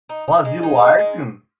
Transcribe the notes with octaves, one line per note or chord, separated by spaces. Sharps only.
D#4
D#4
G#3
D#4
D#3
G#3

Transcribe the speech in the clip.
No asilo Arkham,